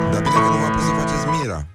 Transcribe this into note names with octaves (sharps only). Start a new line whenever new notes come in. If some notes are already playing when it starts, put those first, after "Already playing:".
Already playing: A2 E3
B5
A2 C#6
E3
B5